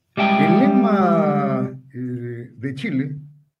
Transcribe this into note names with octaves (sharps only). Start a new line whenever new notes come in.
G3 G#3 E5 G5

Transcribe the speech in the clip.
el lema eh, de Chile